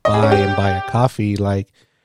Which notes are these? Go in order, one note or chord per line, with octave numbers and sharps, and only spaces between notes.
D#5
G#4
C#4
G4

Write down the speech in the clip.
by and buy a coffee like